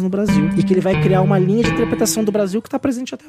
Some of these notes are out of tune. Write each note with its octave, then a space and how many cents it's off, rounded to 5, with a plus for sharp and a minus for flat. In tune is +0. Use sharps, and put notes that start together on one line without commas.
G3 -5
D#3 -40
E3 -35